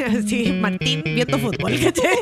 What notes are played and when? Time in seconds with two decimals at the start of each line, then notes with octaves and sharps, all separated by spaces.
0.08 G#3
0.46 F#3
0.81 D#3
1.05 D#3
1.28 C#3
1.52 B2
1.59 C#3
1.67 B2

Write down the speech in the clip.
sí, Martín viendo fútbol, ¿cachai?